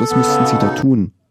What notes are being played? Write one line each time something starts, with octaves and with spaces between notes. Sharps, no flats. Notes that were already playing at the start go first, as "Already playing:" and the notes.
Already playing: A4
B3
C#3
B2
D#4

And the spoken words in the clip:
Was mussten Sie da tun?